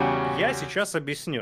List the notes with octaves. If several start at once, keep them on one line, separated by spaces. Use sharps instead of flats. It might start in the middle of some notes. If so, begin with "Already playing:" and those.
Already playing: E2 C#3 G3 C#4 F#4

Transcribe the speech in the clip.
Я сейчас объясню.